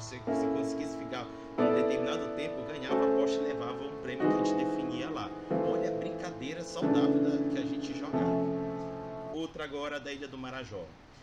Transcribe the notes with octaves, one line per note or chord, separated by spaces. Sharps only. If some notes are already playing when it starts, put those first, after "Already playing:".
Already playing: A2
A#3 C#4 E4 A4
B3 E4 A4 D5
A3 C#4 F#4 A4 C5
E3 G#3 C4 D#4 F#4
E3 A3 C4 F4
C#3 E3 A3 D4
C3 F3 A3 C#4